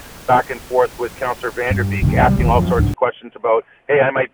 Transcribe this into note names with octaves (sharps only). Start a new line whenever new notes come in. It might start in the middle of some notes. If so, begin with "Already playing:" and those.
G2
C2 G2 B2 D#3
C3 G3
D#1 A#1 D#2 A#2
F#2 F3
C#2 G#2 D4